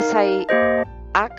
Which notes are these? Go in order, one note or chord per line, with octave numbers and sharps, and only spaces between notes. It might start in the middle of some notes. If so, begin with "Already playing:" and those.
Already playing: D#4 A#4 F5
A#3 G4 C5 D#5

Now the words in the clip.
sy ek